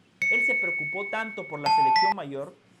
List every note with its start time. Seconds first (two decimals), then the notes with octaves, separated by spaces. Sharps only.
0.22 C#7
1.66 A5
1.96 B6